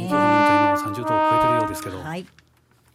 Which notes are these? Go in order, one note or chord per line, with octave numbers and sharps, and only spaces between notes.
D4
D#4